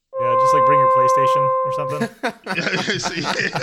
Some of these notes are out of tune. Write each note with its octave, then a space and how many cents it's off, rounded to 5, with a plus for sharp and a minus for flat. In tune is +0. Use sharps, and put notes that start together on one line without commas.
C5 -5